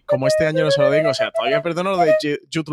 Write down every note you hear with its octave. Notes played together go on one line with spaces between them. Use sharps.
D5
D#5
C5
C#5
D5
D#5
E5
E5
E5
F5
E5
F5
D#5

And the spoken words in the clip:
Como este año no se lo den, o sea, todavía perdono lo de Ju- Jude